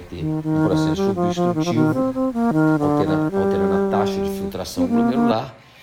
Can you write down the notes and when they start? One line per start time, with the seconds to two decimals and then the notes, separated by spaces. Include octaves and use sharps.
0.17 D#3
0.44 D#3
0.70 D#3
0.96 G3
1.15 F3
1.36 F3
1.55 D#3
1.65 F3
1.74 D#3
1.94 C4
2.14 C4
2.33 A#3
2.53 D#3
2.79 D3
3.05 D#3
3.31 G3
4.77 C4
4.89 A#3
5.14 A#3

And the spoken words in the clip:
ter um processo obstrutivo, altera, alterando a taxa de filtração glomerular,